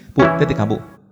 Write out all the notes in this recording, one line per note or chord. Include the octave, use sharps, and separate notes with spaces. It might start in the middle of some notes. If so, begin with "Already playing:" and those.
E3 C#4 E4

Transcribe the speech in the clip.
ပို့တက်တက်ခံဖို့